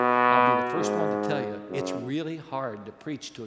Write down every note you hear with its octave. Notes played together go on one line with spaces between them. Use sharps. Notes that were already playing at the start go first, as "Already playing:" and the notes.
Already playing: B2
G#2
F#2